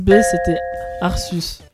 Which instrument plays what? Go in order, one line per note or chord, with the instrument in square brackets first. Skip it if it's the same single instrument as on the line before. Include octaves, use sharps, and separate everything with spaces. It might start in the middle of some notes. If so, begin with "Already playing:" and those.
[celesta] C5 F5 G#6 A#6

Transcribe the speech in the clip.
B, c'était arsus.